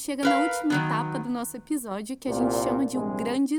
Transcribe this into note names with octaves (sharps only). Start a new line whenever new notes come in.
A#4 B4 F5
D#3 F#3 B3
C2 A#2
A#1 C3 G#3